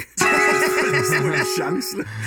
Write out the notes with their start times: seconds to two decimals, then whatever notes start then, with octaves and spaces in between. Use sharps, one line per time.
0.21 F#4 G#4 E5